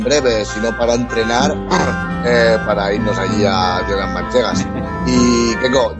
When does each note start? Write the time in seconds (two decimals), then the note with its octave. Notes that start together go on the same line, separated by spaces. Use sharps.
0.14 C4
0.46 G4 C5 F5
0.77 C4
1.08 G4 C5 F5
1.39 G2 G3 C4
1.71 F3 G4 C5 F5
2.02 F3 C4
2.24 F3
2.33 G4 C5 F5
2.45 E3
2.65 F3 C4
2.96 A#2 A#3 E4 A4
3.28 A2 A3 C4
3.59 E4 A4
3.91 C4
4.22 E4 A4
4.52 G2 G3 C4
4.74 E3
4.85 E4 A4
4.94 F3
5.15 G2 G3 F4
5.47 A#4 D5 F5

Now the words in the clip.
breve, si no para entrenar, eh, para irnos allí a Tierras Manchegas. Y Keko,